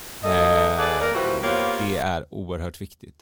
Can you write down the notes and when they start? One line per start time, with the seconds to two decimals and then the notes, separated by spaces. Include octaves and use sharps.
0.24 F#3 A#3 A4 D#5
0.78 G#4 A4 B4 D5
1.01 A#3 A#4
1.15 F3 G3 E4 F#4 B4 C5
1.43 A#3 B3 F4 G4 C5 C#5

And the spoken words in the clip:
Eh, det är oerhört viktigt.